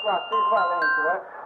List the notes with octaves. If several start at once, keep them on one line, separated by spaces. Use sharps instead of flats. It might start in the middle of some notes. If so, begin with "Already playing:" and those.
Already playing: F7
F6
C6
F6
G6